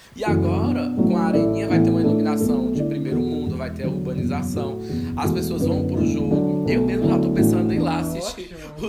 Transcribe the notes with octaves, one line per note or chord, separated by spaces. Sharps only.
F#1 F#2 E3 A3 F#4
B2 B3 D4
A1 A2 F#3
A1 A2 A3 E4 D5
A1 A2 E3 B3
A2 A3 D4 A4
B1 B2 A3
D3 A3 E4 D5
E2 B2 B3 F#4 A4
E1 E2 B2
E2 D3 F#3
F#1 E2 B2 F#3 B3
A2 A3 F#4 A4
F#1 E2 B2 B3
E1 E2 E3 A3 F#4
F#2 D3 B3 E4 B4
E1 D2 D3 B3 E4
D3 F#3 D4
B1 B2 A3
D2 D3 F#3 B3 E4
A1 A2 E3 D4 F#4
E2 E3 D4